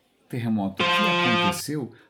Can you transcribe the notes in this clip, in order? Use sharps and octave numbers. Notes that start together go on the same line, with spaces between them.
F3 C5